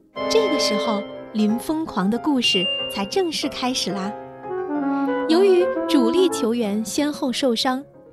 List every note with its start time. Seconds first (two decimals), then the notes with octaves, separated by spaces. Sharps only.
0.16 G#3 C4 A4 D5 C6
2.44 F7
4.49 F#4
4.68 D4
4.81 C#4
5.07 B4
5.30 A#3
5.45 F#4
5.59 C5
5.76 E4
6.15 C#4
6.30 A4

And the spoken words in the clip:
这个时候林疯狂的故事才正式开始啦。由于主力球员先后受伤，